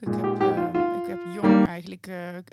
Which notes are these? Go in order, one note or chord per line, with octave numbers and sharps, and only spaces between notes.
A#2 G#3
G4
G4
F4
F4
D#3 G3 A#3